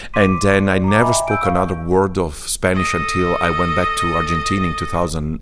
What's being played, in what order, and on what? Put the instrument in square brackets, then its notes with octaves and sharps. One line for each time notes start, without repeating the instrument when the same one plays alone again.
[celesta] C6 D6 B6 D#7
D5
A#5 D6
D#5 E5 G5 G#5 B5
E6 G6 D7
F5 C#6
[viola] A4 D#5